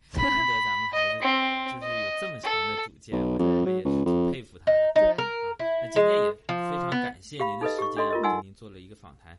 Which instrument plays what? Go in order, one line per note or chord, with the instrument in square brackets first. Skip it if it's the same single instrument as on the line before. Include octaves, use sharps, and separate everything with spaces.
[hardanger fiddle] B5
D#5
C4
D#5
A4
[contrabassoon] B1
F2
F#3
C#2
F2
[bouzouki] D#4
D#4
A#4
E4
G#3
F3
B3
[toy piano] G4 F5 B5
D#4 A4 B4 D#5
G4 C#6
D4 A4 D#5 C6
F4 A#4 D#5
D#4 F#5 G#5 C6 E6